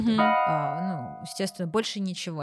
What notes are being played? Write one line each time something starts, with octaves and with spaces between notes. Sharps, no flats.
D#5 F5 F#5 B5 D#6 F6